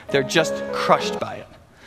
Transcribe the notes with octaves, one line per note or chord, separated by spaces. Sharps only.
C#2 C#3 G#3 D#5
C#5
B4
F#3 A3 G#4